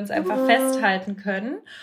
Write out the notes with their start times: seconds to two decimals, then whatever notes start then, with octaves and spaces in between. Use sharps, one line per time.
0.14 D#4
0.24 F#4
0.33 C4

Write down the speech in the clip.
uns einfach festhalten können.